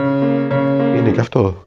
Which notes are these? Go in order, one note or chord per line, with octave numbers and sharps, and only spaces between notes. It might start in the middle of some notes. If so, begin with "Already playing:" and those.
Already playing: C#3
A#3
C#3
A#3
F3